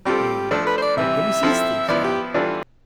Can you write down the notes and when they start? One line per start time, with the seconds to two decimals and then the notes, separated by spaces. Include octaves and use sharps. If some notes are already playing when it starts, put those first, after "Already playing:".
0.05 G3 C4 F4 G4 A4
0.51 F3 A3 D4 A4
0.66 B4
0.78 C5
0.82 D5
0.97 C3 E3 G3 E5
1.43 F3 C4 E4 A4
1.88 F3 B3 E4 D5
2.04 G4
2.34 E3 G3 D4 F4 A4